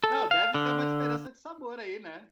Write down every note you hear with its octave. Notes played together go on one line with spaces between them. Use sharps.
A4
F5
D3